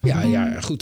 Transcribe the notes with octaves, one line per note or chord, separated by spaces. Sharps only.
C3
E3
A#3